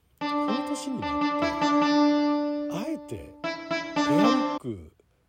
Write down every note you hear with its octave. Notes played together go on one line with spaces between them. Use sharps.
D4
C4
D4
D4
E4
D4
D4
E4
E4
D4
D4
C4